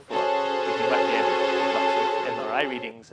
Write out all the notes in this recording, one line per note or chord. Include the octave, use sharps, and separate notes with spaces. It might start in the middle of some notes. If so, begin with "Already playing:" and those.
C#4 F#4 G#4 A4 C5 C#5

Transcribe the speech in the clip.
for. But you might be able to take lots of MRI readings